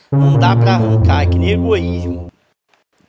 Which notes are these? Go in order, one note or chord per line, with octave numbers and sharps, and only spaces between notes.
C#3
A#2
A#2
A2
F2